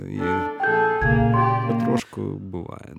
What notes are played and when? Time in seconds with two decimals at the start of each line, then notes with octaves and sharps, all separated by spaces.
0.17 D4 A4
0.60 G#4 A4 G5 G6
1.01 A#2 C#3 A#3 G#4 G#6
1.34 G4 D5 C6
1.65 A#3